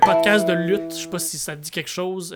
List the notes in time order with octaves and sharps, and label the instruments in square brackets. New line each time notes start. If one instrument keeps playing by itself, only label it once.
[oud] E3 E4 [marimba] A5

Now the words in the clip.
podcast de lutte. Je sais pas si ça te dit quelque chose.